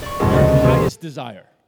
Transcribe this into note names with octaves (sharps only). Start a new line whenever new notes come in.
D5 C#6
F1 A#1 F2 G#2 G#3 A#6
D2 C#3 D4 F#4 D#5 A6
D3 B3 A6
C3 E3 B3 F4 G#4
E1